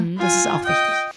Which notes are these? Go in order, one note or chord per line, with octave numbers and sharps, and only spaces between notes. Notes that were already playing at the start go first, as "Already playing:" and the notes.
F4 G#5
D#5 G5